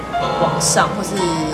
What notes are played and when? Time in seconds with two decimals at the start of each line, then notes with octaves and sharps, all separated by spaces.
0.20 D3 E3 F#3 A#3 C4 C#4
1.20 E4 C#5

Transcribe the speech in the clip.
往上或是